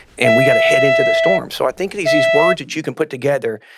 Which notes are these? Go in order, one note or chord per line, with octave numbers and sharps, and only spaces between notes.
E5
E5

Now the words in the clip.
And we got to head into the storm. So I think these these words that you can put together,